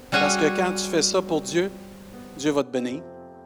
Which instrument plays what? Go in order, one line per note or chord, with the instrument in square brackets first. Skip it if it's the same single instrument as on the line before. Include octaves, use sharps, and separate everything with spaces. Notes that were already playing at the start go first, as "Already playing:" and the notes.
[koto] G3 C#4 F#4 G#4 G#5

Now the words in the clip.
Parce que quand tu fais ça pour Dieu, Dieu va te bénir.